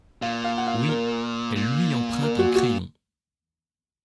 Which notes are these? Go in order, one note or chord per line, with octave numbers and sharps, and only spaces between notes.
A#2 F5
F5
F#5
F5
A#4
A#2
A#4
F#4
F#4